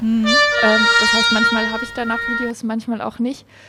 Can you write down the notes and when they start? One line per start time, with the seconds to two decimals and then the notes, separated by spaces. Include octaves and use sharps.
0.24 D5
0.53 A#4
2.03 A#4